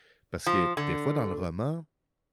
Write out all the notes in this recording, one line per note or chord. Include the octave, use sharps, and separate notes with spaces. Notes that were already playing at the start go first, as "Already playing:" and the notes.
F3
D3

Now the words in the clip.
Parce que des fois, dans le roman,